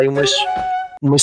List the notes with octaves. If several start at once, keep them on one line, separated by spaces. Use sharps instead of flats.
C#5
G4
C#5
G#5
F#5